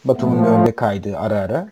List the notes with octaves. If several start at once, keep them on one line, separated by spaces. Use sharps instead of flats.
A2 F3 A3 B3